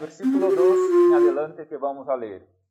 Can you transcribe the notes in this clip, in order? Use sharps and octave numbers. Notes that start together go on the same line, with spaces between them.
C4
C#4
F#4
G4
F#4
F4